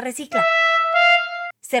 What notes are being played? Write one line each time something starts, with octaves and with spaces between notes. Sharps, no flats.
E5
F5